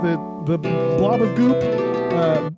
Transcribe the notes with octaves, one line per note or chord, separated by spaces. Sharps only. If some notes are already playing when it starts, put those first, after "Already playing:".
Already playing: F#3 A3 D4
C3 E3 G3 C4
D5
C5
B4
E4
B2 F#3 A3 C4 F#4
A4
G4
G4
F#4
D4
D4